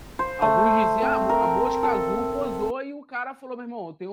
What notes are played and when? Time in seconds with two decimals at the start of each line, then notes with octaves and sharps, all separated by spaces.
0.19 C5
0.42 A3
1.02 C4
1.29 A#4
1.83 A4